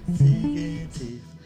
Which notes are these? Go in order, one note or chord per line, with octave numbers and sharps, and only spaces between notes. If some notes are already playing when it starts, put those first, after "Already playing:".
F3
C#3
A3
D4